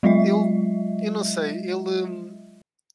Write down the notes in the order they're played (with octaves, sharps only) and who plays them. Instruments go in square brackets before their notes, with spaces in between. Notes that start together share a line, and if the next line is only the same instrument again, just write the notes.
[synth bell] F#3 G#3 F4 D#5 E5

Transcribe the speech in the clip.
eu, eu não sei, ele hum,